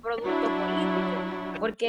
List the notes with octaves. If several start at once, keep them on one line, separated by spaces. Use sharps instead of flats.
F#3 D4 E4